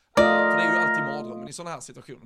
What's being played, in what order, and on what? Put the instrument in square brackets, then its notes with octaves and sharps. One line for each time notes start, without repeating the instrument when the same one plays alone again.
[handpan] A3 F4 D#5 [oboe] A#4 [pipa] D5